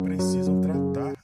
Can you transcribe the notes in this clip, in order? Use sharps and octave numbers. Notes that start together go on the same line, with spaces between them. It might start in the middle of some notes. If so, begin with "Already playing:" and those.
Already playing: F#2
F#3
F#2
C#3